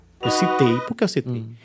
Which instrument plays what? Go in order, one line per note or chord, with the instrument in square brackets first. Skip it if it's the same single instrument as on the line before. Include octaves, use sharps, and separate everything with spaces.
[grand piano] D#4 F7 [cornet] F#4 [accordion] B4 D#5